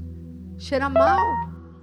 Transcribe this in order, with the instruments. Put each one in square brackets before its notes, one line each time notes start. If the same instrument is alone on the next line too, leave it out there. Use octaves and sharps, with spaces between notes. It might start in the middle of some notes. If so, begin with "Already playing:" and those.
[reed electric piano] E5
G5
A#5